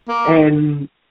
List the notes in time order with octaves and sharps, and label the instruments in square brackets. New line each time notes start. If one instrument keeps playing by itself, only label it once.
[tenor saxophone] A#3